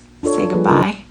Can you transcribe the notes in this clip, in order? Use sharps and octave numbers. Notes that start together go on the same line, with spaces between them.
D4 F4 A4 C#5
F3 G3 A#3 G#4 B4
C#3 D4 D#4 F4 G#4 A#4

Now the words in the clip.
say goodbye